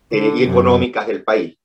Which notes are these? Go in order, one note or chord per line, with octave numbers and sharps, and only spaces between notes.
D3
F#2 C3